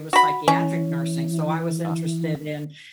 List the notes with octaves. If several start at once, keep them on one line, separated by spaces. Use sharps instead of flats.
F#4 B5
E3 C#4